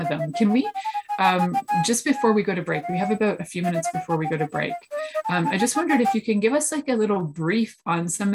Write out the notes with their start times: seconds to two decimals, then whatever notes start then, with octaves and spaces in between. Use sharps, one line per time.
0.04 F5
0.19 E5
0.34 F5
0.49 F#5
0.64 G#5
0.75 G5
0.85 A5
0.94 G#5
1.09 G#5
1.24 G#5
1.39 G#5
1.54 G5
1.69 G#5
2.14 G#5
2.74 F#5
2.83 F5
2.89 F#5
3.64 F5
3.74 E5
3.84 F5
3.94 F#5
4.10 G#5
4.24 G5
4.39 F#5
4.54 F#5
4.70 F5
4.91 D5
4.99 D#5
5.15 D#5
5.25 A5
5.34 G#5
5.45 A5
5.60 G#5
5.75 G#5
5.89 G#5
6.05 G5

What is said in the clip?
of them. Can we um, just before we go to break we have about a few minutes before we go to break um, i just wondered if you can give us like a little brief on some